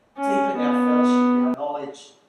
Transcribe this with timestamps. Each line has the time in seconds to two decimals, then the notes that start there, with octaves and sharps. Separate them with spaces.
0.18 C#4
0.57 B3